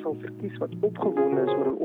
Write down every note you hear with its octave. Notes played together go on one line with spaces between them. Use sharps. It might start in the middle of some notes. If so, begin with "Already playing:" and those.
Already playing: G#3 D#4 F#4
A#2
A#2
F3
C4 F4 G#4
F4 G#4
C#3 F#4 A#4
C#5
G#4 C5